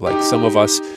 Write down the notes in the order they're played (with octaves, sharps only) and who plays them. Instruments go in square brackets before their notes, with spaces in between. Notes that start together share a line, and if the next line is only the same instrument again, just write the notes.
[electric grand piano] D#4 G4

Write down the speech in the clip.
Like some of us